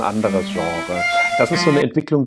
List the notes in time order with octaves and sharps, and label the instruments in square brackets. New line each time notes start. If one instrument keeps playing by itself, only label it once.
[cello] G3
E4
F5
F3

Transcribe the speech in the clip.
anderes Genre. Das ist so eine Entwicklung,